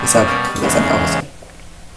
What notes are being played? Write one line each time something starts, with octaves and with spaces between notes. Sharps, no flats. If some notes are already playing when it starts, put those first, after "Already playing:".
Already playing: B2 G3
A#3 C#4
E2 C#3 G#3 B3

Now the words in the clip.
Deshalb kommt das nicht auch so.